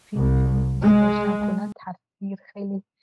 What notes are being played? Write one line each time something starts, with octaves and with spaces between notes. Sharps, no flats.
C2
G#3